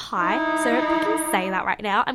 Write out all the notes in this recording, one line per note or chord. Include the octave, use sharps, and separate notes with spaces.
D#4 E4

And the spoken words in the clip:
high, so don't fucking say that right now. I'm